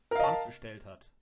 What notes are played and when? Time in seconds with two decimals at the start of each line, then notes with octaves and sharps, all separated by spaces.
0.11 A#4
0.15 F5
0.20 D#5
0.24 A5